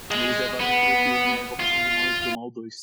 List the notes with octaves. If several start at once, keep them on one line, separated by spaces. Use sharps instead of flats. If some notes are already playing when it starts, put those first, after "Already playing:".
G#3
B3
F4